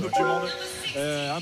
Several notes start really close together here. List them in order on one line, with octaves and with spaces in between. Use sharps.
G5 C#5 F#4 B4